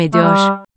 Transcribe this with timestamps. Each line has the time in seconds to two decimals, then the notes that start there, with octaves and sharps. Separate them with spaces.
0.13 A3
0.22 G3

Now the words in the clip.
ediyor.